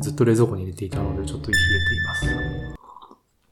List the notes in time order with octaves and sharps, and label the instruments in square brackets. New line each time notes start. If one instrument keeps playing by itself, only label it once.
[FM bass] D3
[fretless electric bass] D2 C#3
[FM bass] F2 [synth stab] A6
[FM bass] A#1 [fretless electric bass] D#2 B2 D3